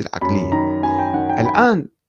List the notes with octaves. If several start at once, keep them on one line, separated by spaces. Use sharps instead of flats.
F#2 B5
D#3 A#5
F#2 G#5
G5
D#3 F#5
G5
B5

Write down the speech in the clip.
العقلية. الآن